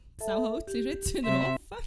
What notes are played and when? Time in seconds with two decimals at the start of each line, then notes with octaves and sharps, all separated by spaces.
0.20 A4 E5 A5
0.67 G4
1.24 C3 E5 C6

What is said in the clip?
Das Holz ist jetzt wieder offen.